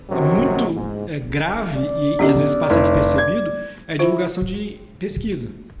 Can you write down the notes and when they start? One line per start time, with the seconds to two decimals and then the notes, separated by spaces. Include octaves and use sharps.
0.10 F#2 C3 D#3 F#3
0.74 G#2
1.76 D5
2.19 B1 C#4 G4 D#5
2.70 F1 E4
3.18 G#6
3.99 E4 F4 C5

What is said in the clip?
muito é, grave e, e às vezes passa despercebido é a divulgação de pesquisa.